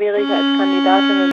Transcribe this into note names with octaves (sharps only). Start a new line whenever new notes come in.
C#4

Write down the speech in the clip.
wäre ich als Kandidatin in